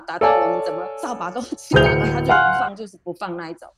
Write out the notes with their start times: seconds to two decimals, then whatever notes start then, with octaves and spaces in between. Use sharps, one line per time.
0.21 A4 C#5 D5 F5 G#5 A5
1.73 D1 D2 G#4 C5 G6 F7
1.85 D1 C#7
2.29 F5 F#5 G#5 C6 F6 F#6